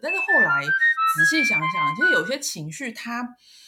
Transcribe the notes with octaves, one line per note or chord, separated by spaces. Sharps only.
E7
A6
F6
G6
A#6
E6
G#6
D7
C6
C6
F#6